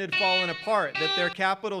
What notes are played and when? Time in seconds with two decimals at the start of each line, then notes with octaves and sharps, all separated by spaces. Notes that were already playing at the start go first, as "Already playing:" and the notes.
0.13 F#4
0.95 G4